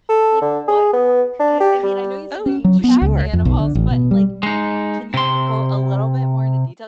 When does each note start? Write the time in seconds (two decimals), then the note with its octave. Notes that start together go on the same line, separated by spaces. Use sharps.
0.09 A4
0.42 D3
0.68 G#4
0.93 B3
1.39 D4
1.60 G4
1.84 G3
2.46 C#4
2.64 F#3
2.84 B3
3.02 C#2
3.33 F2
3.45 B1
3.59 D3
3.75 A1
3.91 B2
4.11 G3
4.43 G#3 D#4
5.14 C3 C6